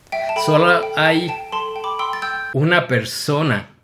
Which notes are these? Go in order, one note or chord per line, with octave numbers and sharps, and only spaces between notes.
E5 G5
A5
A4 G5 B5
A4
G5
G5 A5
G5 A5
A4 A5 C6
G5
B5 D6
G5 C6 E6
A6
G5 E6 G6